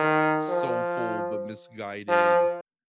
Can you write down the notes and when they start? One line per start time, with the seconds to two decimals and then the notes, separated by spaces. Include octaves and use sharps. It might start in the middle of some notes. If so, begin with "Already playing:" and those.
Already playing: D#3
0.49 F3
2.09 F3